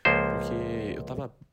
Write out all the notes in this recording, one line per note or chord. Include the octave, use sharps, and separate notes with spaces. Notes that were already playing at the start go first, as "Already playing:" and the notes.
C#2 F3 A#3 C5